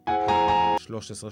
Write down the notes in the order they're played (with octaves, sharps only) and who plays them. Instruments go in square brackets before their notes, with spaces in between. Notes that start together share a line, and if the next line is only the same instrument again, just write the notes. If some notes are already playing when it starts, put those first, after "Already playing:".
[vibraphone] E4 G#4 C5 [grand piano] F#5 G#5
[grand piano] G#5 A#5
G#5 A#5